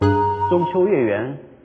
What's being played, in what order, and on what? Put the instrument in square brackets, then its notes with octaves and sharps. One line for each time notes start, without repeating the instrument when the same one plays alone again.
[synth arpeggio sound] G2 G#4 F#6 [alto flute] A#5